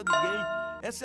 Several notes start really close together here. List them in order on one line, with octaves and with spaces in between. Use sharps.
F6 C6 E5